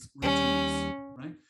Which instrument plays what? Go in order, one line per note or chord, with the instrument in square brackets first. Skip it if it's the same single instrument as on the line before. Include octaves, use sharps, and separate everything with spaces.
[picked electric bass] D#2 G3 [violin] C#4